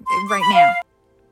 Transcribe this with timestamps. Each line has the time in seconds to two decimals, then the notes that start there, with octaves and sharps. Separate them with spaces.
0.06 C6
0.27 D6
0.41 B5
0.54 F5